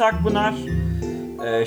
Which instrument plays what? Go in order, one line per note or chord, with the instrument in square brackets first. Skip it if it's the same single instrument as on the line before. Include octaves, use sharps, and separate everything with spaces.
[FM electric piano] D#2 E3 F3 A5
C#3 B3 C4 E4 G4 C5
D2 G#2 E3 F4 A6 A#6
B3 E4 F4 G4 A4
F5 C#6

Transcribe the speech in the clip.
Akpınar, e,